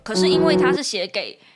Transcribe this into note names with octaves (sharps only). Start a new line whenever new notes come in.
F#3
E3
F#3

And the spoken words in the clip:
可是因为它是写给